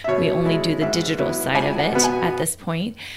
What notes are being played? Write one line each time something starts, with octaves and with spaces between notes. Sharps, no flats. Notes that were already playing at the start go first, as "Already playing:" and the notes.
E5
B2 C#5
G#3 E4
G#2 E5
F#3 B3 E4
C#2 G#5
F#5
B2 B3
G#5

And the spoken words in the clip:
We only do the digital side of it at this point.